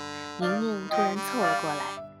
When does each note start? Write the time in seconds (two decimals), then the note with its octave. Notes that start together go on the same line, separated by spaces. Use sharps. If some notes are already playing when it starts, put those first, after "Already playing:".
Already playing: D3
0.41 D#3 D5 F5
0.91 F3 D#5 G5
1.15 G3
1.40 D5 F5